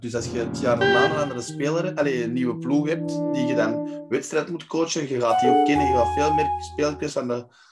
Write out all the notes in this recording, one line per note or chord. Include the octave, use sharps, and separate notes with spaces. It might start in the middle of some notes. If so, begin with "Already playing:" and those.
F1 A#2 C#3
G4
D#3
E3
D4
F#5
D4 G#4 A4
E2 F#4 G#5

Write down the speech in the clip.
Dus als je het jaar daarna een andere speler, allez, een nieuwe ploeg hebt, die je dan wedstrijd moet coachen, je gaat die ook kennen. Je gaat veel meer spelers van de,